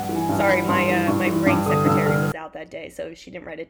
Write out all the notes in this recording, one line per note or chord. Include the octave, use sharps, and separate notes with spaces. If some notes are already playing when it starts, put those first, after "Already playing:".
Already playing: G2 F#5
E3
G#5
G2
B5
E3
G2 C6
E3
G2 C#6
E3
G2 D6
D3 D#6
G2 E6
D3 F6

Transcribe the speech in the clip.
sorry, my uh, my brain secretary was out that day, so she didn't write it